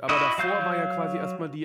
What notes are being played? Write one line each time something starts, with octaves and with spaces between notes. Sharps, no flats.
E4 F#4 D#5
F#3 F5 G6